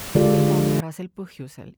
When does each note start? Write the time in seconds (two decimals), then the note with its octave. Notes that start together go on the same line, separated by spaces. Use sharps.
0.15 D3 G#3 F4 G4 A4 D5